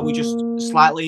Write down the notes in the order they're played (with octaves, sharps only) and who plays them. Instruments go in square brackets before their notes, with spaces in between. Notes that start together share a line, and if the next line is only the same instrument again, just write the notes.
[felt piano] A#3